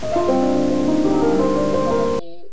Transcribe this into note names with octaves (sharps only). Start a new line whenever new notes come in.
D2 D#5
F4
G3 C4
D4
D3 D4
C4
A#3
D#4
D2 G4
A#4
G3
C5
D3 D5
C5
A#3
A#4